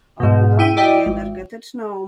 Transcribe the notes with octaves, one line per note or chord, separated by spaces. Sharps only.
G#2 B2
E4 G5 D#7
E4 D5 D#5 G5
G#1